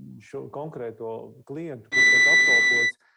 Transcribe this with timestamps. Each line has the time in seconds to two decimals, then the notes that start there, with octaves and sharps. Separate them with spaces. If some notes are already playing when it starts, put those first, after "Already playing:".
1.95 B6